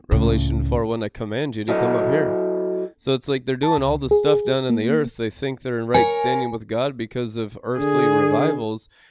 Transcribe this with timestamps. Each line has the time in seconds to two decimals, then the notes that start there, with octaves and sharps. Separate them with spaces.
0.11 C#2 A2
1.68 F#3 E4 A4 D#5
3.63 A5
3.78 C#2
4.11 G#4
4.70 A#3
5.94 A#4 C#5 G#5
7.79 D3 G#4